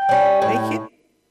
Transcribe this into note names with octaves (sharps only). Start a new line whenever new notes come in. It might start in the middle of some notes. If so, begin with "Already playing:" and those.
Already playing: G5
G3 C#4
A2